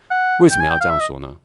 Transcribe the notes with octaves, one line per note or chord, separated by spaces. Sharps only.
F#5
G5
G#5
G5
F5
E5
D#5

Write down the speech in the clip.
为什么要这样说呢？